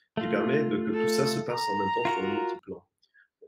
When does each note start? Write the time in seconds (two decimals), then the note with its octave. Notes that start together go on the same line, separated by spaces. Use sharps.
0.17 A3 F4
0.94 A4
1.51 A#5
2.05 F4 F#4 A#4